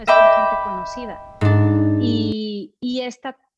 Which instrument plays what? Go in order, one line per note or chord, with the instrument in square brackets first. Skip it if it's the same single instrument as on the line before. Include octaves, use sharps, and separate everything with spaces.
[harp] D#5 E5 G5 B5 D6
G#2 D4